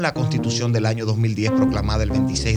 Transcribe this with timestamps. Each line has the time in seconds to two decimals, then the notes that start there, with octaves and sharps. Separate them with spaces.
0.16 D#3
0.39 A#2
1.47 C4
1.67 C#2
2.10 C3
2.33 C#2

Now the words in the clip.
la Constitución del año 2010 proclamada el 26